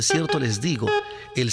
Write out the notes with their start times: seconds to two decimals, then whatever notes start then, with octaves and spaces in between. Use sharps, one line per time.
0.10 G4
0.29 G#4
0.87 G#4